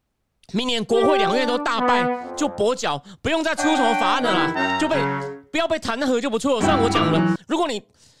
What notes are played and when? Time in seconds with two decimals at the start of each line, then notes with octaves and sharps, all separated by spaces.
0.93 G4
1.32 D4
1.78 B3
2.22 F2
3.58 D4 C#5 D#5 F#5 G5
4.24 D#3 G3 B3 E4
4.54 F#2 C#4 E5 G5 A#5
4.93 C#3 F#3
6.60 C#2 G2 C#4 E4 F#4 G5
6.94 A1 D#3 E4 D6 F7
7.11 E3 F#3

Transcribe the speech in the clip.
明年国会两院都大败，就跛脚，不用再出什么法案的啦，就被不要被弹劾就不错。虽然我讲了，如果你